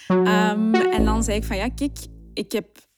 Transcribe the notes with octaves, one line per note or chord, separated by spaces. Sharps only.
F#3
F#4
A1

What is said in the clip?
Um, en dan zei ik van ja, kijk, ik heb